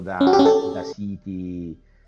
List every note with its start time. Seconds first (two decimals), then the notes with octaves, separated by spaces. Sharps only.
0.21 C#4
0.27 F#4
0.33 G4
0.39 C#4
0.45 A4